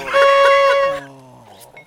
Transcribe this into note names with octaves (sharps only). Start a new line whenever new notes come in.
C#5